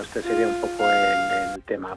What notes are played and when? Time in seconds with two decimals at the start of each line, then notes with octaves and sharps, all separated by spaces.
0.24 F4
0.80 F5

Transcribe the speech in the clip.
Este sería un poco el, tema.